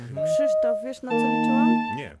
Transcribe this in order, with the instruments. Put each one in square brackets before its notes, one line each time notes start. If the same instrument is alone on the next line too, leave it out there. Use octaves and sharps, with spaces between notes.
[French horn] D#5
[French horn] D#3 [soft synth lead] A#3 [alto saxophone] A5